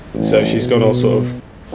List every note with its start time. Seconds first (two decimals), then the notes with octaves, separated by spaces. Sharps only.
0.14 A1
0.60 B2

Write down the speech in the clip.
So she's got all sort of